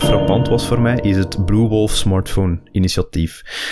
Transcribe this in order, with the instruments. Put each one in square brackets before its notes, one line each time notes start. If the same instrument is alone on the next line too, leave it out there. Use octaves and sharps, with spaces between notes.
[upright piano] F#1 C#2 D4 F7 G7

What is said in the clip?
frappant was voor mij, is het Blue Wolf Smartphone initiatief.